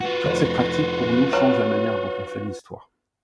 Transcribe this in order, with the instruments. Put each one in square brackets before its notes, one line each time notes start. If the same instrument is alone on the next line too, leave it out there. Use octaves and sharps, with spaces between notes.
[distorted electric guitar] F4 F#4 [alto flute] B4
[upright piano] F1 C5
[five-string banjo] F#3 [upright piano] F6 F#6 E7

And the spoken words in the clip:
Toutes ces pratiques pour nous changent la manière dont on fait de l'histoire.